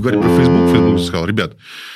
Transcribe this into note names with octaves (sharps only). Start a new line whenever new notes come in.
G#2
F2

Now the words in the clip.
говорить про Facebook, Facebook сказал, ребят,